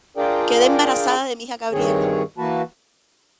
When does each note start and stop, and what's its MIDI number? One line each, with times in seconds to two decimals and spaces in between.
0.17 1.14 62
0.17 1.14 65
0.17 1.14 68
0.17 1.14 70
0.17 1.14 74
0.17 1.14 79
1.73 2.22 43
1.73 2.22 51
1.73 2.22 60
1.73 2.22 68
1.73 2.22 73
2.38 2.62 52
2.38 2.62 58
2.38 2.62 66
2.38 2.62 71
2.38 2.62 81